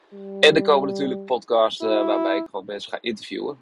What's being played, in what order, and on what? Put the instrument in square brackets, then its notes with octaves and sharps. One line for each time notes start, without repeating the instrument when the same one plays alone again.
[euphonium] G3
[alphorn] E4 [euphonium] F#4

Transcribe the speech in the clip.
En er komen natuurlijk podcasts waarbij ik gewoon mensen ga interviewen.